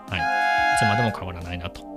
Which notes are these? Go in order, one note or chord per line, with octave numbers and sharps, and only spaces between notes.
F5 F#5 G#5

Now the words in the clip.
はい。いつまでも変わらないなと。